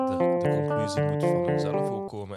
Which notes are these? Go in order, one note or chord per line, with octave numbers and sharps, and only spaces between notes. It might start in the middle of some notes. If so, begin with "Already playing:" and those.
Already playing: C4
F3
D3
D4
D3
F3
D3
G3